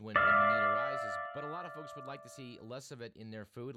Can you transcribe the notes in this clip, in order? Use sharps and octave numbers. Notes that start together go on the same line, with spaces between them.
D5 E5 F5